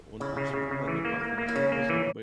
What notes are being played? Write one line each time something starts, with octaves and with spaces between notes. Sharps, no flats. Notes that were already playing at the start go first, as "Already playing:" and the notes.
C#3 E4
C#3
C#3
C#3
E3
A#3
A#3
A#3
E4
C#3 C#4
A#3
E3